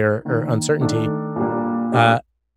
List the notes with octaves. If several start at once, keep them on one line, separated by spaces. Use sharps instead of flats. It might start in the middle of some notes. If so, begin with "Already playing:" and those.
Already playing: D#4
D#3 A#3 D4
D#3 A3 D4 A4
A#2 G3 A#3 D4
A3 D4 G4 D5